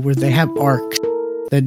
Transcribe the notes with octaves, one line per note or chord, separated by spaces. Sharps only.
E4
A4
A#4